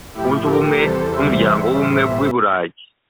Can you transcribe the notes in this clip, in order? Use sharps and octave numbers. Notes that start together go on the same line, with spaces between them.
A2 F3 E4 G4
A2 F3 G4 A#4
E2 C3 E3 G3 A4 C5
E2 C3 E3 G3 C5 E5
G2 E3 G3
A2 E3 G3